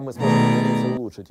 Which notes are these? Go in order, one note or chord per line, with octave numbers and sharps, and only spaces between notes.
B2 D#3 A3 G#4 D5 A#5